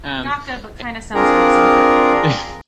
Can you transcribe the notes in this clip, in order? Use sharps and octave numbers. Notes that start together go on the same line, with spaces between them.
C4 D4 F4 G#4 A#4 A#5